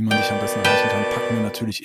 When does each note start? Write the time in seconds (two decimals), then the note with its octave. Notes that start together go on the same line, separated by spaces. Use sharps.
0.11 B2 D#3 D5 G5
0.64 B4 G5 A5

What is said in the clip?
man dich am besten erreichen kann, packen wir natürlich